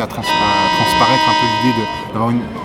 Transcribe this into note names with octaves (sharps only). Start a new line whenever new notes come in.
D#4 B5